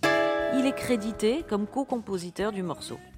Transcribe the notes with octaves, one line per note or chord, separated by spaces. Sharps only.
E4 G#4 D5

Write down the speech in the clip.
Il est crédité comme co-compositeur du morceau.